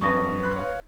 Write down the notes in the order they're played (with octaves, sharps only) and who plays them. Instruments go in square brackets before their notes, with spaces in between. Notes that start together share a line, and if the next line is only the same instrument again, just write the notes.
[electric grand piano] F2 [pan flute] B4 [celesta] C#6 D#6 A#6
[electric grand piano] B5 C6 F#6
C#5 F5